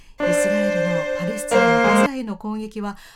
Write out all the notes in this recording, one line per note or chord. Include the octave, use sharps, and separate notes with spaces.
D4 C5
A#3 C5
G#3